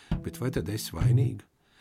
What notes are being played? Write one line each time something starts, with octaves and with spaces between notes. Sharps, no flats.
E3
A3
G#2 B2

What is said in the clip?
bet vai tad es vainīga?